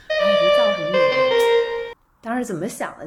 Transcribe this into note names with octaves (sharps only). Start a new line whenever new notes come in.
D#5
D5
C5
C5
A#4